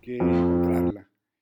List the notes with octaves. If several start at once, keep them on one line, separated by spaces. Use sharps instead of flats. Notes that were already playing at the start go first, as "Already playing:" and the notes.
F2